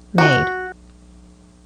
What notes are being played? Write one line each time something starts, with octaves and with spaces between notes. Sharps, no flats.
F#4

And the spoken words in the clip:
made.